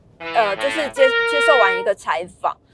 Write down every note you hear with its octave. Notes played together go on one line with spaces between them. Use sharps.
E3
A2
A#4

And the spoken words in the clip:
呃，就是接接受完一个采访，